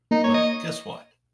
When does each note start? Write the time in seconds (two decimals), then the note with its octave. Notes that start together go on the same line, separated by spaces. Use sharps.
0.11 A#3 D#4
0.24 C#5
0.34 D#5